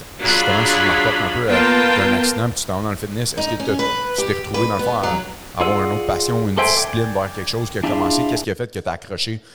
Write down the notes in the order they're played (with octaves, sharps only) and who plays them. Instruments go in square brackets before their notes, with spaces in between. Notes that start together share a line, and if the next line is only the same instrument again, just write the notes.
[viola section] F#3 D4 F4 G#4 B5
A#3 B3 F4 A#4 G5 A5
[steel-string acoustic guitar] D#4
C#4
B4
G4
B4
B3
F#3
[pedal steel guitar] F4 G#4 D5 F#5 E6
A4 C5 E5 G5 G#5
D5 G5 G#5
D4 E4 F4 G#4